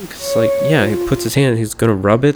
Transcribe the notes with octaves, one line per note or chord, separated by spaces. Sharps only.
C#5
F4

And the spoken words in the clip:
Because like yeah, he puts his hand, he's gonna rub it.